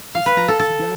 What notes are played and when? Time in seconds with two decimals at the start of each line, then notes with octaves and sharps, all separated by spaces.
0.15 F5
0.26 B4
0.37 A#5
0.48 A4
0.59 A4